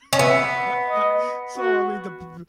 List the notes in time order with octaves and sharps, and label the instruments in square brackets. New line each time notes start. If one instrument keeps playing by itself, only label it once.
[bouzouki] C#4
[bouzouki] B3 [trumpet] E5
[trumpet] D#5
F#4